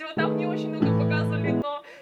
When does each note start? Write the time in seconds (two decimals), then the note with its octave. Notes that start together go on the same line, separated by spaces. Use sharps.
0.17 D#3 A3 D#4 G#4 B4
0.80 A2 E3 A3
1.44 G#3 B3 E4